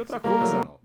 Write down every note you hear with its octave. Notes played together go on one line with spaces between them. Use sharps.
G3 A#3 A#4
F#3 A3